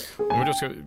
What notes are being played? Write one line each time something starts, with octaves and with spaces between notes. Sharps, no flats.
G#4
G#5
G5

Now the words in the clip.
Om vi då ska